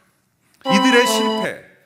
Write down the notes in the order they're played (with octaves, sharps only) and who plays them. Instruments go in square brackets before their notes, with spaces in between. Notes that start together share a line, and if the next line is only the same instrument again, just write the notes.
[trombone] C4 [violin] B5
[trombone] A3